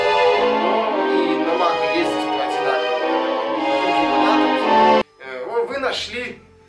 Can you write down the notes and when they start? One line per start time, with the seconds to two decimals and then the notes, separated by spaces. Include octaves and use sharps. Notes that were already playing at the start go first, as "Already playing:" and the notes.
Already playing: G#4 B4 D5 F5 A5
0.38 A3 C#4 F4
0.90 C4 D#4 G4
1.43 G#4 B4 D#5 G#5
1.96 A#3 D#4 G#4 C#5 F#5
2.49 G4 B4 D#5 G5
3.02 C4 E4 A4 C#5
3.54 D#4 G#4 C#5 F5 G#5
4.07 C4 D#4 G#4
4.60 A3 D4 F#4 A4 C5